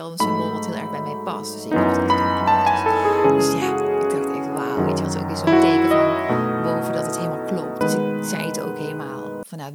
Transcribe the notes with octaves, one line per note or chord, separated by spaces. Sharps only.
G#2 F#3 A3 D#4 B5
F#2 E3 B3 D#4
B5
A5
G#5
A4
G#4
C#3 E3 G#3 C#4 G#4
F#4
F#2 D#3 F#3
E4
F#4
D#5
B2 A3 D#4
D#3 G#3 B3 D#4 B4